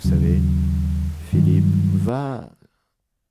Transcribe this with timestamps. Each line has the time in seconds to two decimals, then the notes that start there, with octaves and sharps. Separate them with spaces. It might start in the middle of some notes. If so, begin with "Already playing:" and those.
0.04 D#2 C#3 F#3
1.33 G2 D#3 F#3